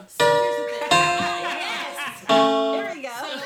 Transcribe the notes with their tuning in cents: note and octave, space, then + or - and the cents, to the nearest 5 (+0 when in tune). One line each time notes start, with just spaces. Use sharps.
A#4 +45 D5 +0 B5 -45
F4 +0 C5 +5 A#5 -25
A3 +10 C#4 -15